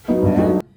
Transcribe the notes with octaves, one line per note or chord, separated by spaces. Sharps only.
F#3 B3 D#4
G2
F#3 A3 D#4 F#4